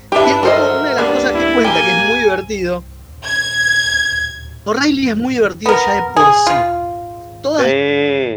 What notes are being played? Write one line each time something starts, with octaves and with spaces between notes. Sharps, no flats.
D4 E4 G4 B4 E5
F#3 A4 A#4 C5 D#5 E5
G3 A#3 B3 D4
E4
A#3 G4 G#5
G#6
B3 A#4
G#4
F4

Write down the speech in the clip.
Y el tipo, una de las cosas que cuenta, que es muy divertido, O'Reilly es muy divertido ya de por sí. Todas, Sí.